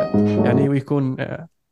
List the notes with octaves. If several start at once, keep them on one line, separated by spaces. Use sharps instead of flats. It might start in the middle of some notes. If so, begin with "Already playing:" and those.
Already playing: D#5
G#2
F#3 A3